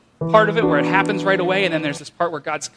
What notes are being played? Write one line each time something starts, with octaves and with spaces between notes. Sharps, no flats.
E3
B3 D4 F#4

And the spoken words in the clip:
part of it where it happens right away, and then there's this part where God's